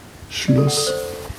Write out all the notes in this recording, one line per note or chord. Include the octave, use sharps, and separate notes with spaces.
D5
A4
F#5
A4
C5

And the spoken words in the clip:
Schluss.